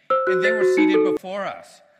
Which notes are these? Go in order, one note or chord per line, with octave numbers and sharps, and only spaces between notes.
C5 E6
F#4 F#6
C5 A6
F#4
D#4 C#7
A4